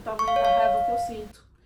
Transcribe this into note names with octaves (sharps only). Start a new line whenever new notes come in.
C#6
F5
C#5
F5